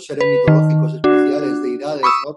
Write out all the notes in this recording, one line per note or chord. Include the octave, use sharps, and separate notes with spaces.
B4
D#3
D4 F#4
B5 C#6 D#6 E6